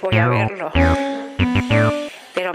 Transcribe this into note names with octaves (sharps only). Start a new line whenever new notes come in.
A2
B2
A2
E2 C#4
F#2 B3
G2
A2 D4